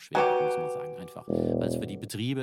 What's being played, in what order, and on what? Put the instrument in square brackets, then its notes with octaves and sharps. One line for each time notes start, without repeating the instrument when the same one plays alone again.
[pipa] F#3 F#4 G4 [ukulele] B4 G#5
[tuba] E1